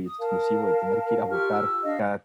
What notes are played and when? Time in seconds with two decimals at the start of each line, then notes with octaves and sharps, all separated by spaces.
0.05 D#6
0.20 A#4 F5 A5
1.30 F4 G4 C#6 F6
1.53 E6
1.83 D4 D#5 F5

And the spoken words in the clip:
y exclusivo de tener que ir a votar cada